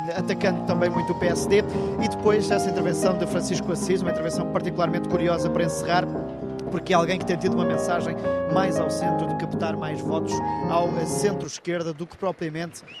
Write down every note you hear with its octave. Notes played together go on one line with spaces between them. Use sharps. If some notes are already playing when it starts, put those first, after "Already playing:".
Already playing: G#5
A#2 F3
A#1
A#2 F3
F1 A#5
D#2 C#3 G3
F1
D#2 C#3 G3
G2 G#5
D#3 G3
G2 F5
D#3 G3
C#2 D#5
C3 G3
C#2
C3 G3
D#2 D#5
D#3 G#3 C4
D#2
D#3 G#3 C4
D#2 C5
D#3 A#3 C5
D#2 C#5
D#3 A#3
C2
C3 G3
C2
C3 G3
A#1
A#2 G3 A#3
C#5
A#1 D#5
A#2 G3 A#3
F2 C#5
D#3 G#3 C4 C#5
F2 D#5
D#3 G#3 C4 G#5
G#1 G#5
G#2 G3
G#1
G#2 G3
D#2 A#5
G#5
A#5
C#3 F3
D#2
C#3 F3